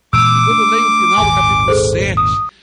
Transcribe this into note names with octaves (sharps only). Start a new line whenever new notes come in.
A#2 E3 G#3 D6 E6
A3 D4
G#1 D#2 A#2 G#5
G#4 A4 C5
D#6